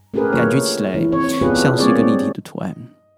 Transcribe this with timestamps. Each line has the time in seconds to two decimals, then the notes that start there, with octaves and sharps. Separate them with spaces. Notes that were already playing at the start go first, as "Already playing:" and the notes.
0.14 A3 C#4 G4 G#4 A#4 B4
0.33 D3 F#3 A#3 F4 C#5
0.94 E3 E4
1.12 C4 C#5
1.41 B3 D4 F4 G4 G#4 B4
1.78 G3 A#3 C4 G#4 C#5 D5